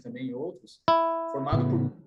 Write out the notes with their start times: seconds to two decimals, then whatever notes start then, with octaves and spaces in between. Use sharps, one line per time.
0.88 E4
1.52 A2 C#3 B3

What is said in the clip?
também em outros, formado por